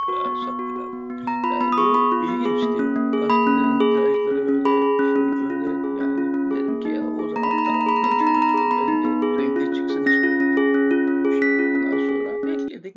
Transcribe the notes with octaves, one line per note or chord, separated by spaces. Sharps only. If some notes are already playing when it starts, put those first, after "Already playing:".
Already playing: C#6
F#4
B3
B3
F#4
F#4
B3
B3
B3 A#5
F4 B5
B3 B5
D#6
G#4 C#6
B3 B5
F4
B3
G#4
A#3
C#4
A#3
G#4
A#3 B5
C#4
A#3
G#4
G#4
G#4
C#4
C#4
G#4 B5
G#4
C#4
C#4
C#4
F4
C#4
G#4
C#4
F4
C#4
G#4
A#3
D#4
A#3
G#4
A#3 A#5
B5
D#4 A#5
B5
A#5
A#3 B5
A#5
G#4 B5
A#5
B3 B5
A#5
D#4 B5
A#5
B3 B5
A#5
B5
G#4 A#5
B3 B5
D#4
B3
G#4
C#4
F4
C#4
G#4
C#4 A#6
F4
C#4
G#4
C#4
F4
C#4
G#4
C#4 B6
F4
C#4
G#4
G#4
G#4
C#4